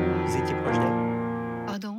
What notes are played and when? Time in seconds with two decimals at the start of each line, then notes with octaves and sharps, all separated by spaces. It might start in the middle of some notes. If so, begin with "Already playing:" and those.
Already playing: F2 D#3 F#3
0.67 A#2 F3 A#3